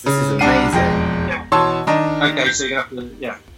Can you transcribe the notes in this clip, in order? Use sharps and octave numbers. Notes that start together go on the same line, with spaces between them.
C#3
C2 D4 F#5 C7 D#7
E1 F2 G#3 G5 A#6
B2 E3 C#5 A5 C6 E6
D#3 D4 D#5 A#5
G6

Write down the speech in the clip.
This is amazing. yeah. Okay, so you're gonna have to yeah.